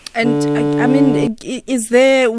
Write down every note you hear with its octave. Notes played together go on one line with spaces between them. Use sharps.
D3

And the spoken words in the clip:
And I mean, is there?